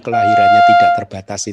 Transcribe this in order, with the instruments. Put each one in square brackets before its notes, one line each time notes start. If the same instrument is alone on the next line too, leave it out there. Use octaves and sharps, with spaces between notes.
[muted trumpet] F5